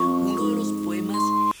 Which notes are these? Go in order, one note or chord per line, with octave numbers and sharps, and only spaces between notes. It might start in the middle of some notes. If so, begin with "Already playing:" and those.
Already playing: F2 C#6
G#2
C6